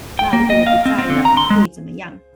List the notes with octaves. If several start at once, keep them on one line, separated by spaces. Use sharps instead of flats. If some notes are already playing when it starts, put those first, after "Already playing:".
G5
A#3
D#5
F5
C4
C4
D3
A#5
C6
G#3